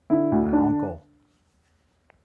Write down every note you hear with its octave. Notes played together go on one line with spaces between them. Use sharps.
D3 E4
D2
D3 D4